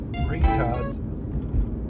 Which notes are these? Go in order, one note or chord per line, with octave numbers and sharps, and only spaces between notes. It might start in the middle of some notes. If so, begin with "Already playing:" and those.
F5
A1 C#3 E4 A4 G5 B6
C#5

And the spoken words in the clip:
retards,